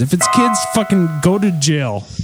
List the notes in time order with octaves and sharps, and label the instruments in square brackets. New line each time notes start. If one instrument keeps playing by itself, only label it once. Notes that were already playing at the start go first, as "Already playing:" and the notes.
[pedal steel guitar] E5 F#5 C6 D#6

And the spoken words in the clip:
If it's kids, fucking go to jail,